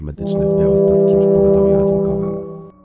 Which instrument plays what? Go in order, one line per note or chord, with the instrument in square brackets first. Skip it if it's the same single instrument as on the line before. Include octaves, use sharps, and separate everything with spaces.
[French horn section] E3 G3